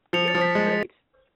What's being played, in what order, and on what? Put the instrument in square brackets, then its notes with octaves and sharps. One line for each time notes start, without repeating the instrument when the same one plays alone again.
[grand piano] F3 [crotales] C#7 F7
[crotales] A6 C#7
[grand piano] F3
[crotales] B6
[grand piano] G#3